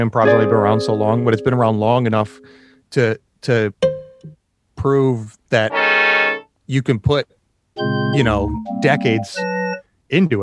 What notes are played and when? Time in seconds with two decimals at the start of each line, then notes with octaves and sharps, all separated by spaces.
0.23 C4 G#4 D5
3.83 C5
5.71 B2 D#3 G#3 C#4 A4
7.79 A#2 C#3 G#3 C4 C6 G6
8.20 D2 D#4
8.68 G3 A#3 C4
9.36 F#3 B4 A5 A#6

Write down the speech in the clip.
improv's only been around so long, but it's been around long enough to to prove that you can put, you know, decades into